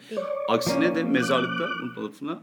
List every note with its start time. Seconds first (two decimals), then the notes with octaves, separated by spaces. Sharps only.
0.17 C#5 D5
0.67 F3 A#3 C#4
1.17 D6 F#6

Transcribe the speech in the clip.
Değil. Aksine de mezarlıkta unutma lafını.